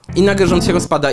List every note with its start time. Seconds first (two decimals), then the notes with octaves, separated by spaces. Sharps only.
0.09 F2 C3 F3
0.48 B1 A3 B3
0.66 F1 A#1 F#2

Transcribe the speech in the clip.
I nagle rząd się rozpada.